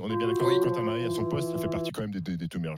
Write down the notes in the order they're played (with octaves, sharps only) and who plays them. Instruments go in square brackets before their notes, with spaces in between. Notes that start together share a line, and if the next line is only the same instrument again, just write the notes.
[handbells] F4
F#4
[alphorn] F#3 [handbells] F4
[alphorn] F3
E3